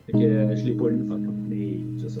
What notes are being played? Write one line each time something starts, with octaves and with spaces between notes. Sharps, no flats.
B2 G#3 D#4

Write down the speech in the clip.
Fait que euh, je l'ai pas lu, par contre, mais c'est ça.